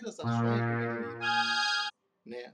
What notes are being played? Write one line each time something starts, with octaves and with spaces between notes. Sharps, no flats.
A#2
G#5 D#6 F6 G6 G#6